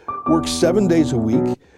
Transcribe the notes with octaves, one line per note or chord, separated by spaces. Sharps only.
D6
E2 D6
B2 F#3
E2
B2 F#3